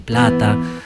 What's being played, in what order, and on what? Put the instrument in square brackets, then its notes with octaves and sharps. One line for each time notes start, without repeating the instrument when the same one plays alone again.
[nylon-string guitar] E3 B3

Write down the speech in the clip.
plata,